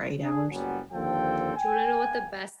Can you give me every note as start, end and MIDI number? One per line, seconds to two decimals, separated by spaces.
0.21 0.44 62
0.21 0.44 68
0.51 0.80 30
0.51 0.80 37
0.51 0.80 54
0.51 0.80 55
0.51 0.80 59
0.51 0.80 80
0.92 1.55 39
0.92 1.55 50
0.92 1.55 53
0.92 1.55 60
0.92 1.55 69
0.92 1.55 79
1.56 2.26 79
1.56 2.26 80